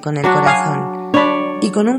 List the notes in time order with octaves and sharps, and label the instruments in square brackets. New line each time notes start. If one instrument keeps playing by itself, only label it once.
[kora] F#3 D4 F#4
[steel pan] F5 G#5 D#6
[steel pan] D4 B5 [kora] C#5 D5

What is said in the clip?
con el corazón, y con un